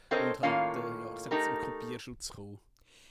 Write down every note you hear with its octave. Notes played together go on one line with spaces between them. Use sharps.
C4 A4 A#4 C5 C#5 D#5
A2 D#3 A#3 C#4 F4 F5
A3 D#4 G4 A#4